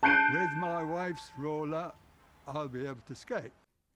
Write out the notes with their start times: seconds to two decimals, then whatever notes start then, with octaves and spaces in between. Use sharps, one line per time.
0.03 A5 F#6 G6 C7 D7 D#7